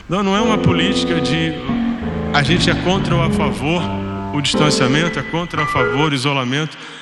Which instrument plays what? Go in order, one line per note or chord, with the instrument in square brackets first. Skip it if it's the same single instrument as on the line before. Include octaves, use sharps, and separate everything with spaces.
[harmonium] F2 B3
[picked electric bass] A#3 C#4
E2 A3
B1 A#2 E3 C#4
G#1 D3 G3 A#3
C#2 C#3
B1 F#2 G#3
[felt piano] G2
G3 A3 C4
B6
D6 B6
G#4 B4 D#6 F6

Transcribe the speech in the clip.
Não, não é uma política de a gente é contra ou a favor o distanciamento, é contra ou a favor o isolamento.